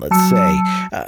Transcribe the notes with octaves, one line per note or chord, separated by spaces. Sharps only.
F#3 A5 E6 C#7